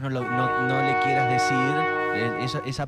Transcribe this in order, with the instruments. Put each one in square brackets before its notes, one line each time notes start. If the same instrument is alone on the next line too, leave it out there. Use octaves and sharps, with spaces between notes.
[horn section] D#3 F#4